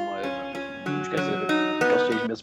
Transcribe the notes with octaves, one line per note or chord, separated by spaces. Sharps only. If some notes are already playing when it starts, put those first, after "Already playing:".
Already playing: F4
C#4
C#4
F#3
F#3
D#4
B3
B3